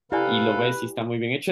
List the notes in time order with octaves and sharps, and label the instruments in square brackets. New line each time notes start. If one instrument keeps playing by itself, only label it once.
[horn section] C3 A4 F5 [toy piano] E4 D5 G#5 [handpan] G4 [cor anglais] B4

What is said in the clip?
y lo ves y está muy bien hecho.